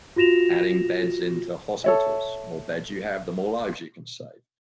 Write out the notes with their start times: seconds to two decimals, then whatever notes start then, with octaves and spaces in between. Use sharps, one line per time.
0.16 F4 F#4 A#6 E7 F7
1.84 A4 C#5 E5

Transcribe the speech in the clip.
Adding beds into hospitals. More beds you have, the more lives you can save.